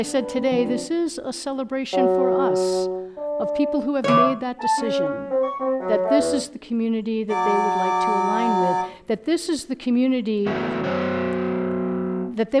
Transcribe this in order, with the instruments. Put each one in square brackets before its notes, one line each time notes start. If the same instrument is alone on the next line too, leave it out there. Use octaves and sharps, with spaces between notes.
[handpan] D4
B4
C4
F3
D4
[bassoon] F#3
D4
[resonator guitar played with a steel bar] E3 C#5
[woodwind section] A5
C#4
C#4
C4
C#6
C4
F#3
A3
E2
[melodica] F#3 D5 D6
[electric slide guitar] E3 A3 B3 F#4 B4
F#3 B3 F#4 C5 C#5